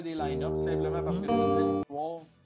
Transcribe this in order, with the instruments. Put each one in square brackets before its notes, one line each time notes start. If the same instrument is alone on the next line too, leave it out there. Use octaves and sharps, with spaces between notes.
[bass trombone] D#2
[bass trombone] G2 [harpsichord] A#3